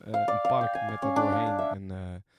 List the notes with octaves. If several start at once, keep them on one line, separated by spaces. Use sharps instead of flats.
F5
D5
F5
G5
G#5
F5
C#4
D4
F5
D6
E5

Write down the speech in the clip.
een park met daar doorheen een,